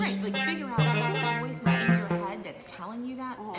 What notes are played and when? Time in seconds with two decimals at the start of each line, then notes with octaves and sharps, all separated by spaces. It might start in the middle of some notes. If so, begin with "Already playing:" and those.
Already playing: G3
0.34 C4
0.78 D#3 C4
0.86 A#3
0.93 G#3
1.01 A#3
1.14 C4
1.23 A#3
1.66 C3 F3
1.88 F3
2.10 F3